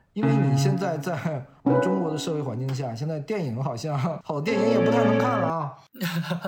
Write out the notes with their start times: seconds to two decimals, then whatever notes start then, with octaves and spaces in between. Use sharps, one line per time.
0.23 C#3
1.66 C#4 E4 B4
4.48 A#2 C4 C#4 A4 D5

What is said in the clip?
因为你现在在我们中国的社会环境下，现在电影好像好电影也不太能看了啊。